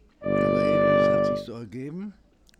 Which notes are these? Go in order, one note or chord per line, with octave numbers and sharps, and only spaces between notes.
G1 D5